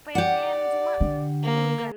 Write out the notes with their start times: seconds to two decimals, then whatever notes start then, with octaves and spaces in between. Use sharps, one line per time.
0.15 G4 D5 F#5
1.00 D3
1.43 A#3